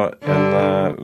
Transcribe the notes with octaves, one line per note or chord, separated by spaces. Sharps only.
D3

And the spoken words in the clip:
en eh,